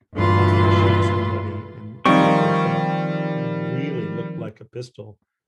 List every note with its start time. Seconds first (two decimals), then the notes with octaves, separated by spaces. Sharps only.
0.16 D2 G2 A#2 E3 F4 C6
2.06 D#3 F3 G3 C4 D#4 G5 C#6